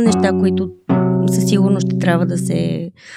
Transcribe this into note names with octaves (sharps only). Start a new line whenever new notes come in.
F#2 F#4
C3 F#3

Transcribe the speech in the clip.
неща, които със сигурност ще трябва да се,